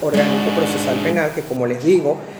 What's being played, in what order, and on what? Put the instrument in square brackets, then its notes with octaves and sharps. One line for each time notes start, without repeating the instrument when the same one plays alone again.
[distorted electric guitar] G#2 F#4 [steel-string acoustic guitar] G#3 D4